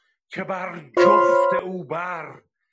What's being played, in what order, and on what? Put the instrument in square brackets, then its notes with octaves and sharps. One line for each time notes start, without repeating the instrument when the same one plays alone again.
[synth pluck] F4 C5 C#5 B5 C6 F6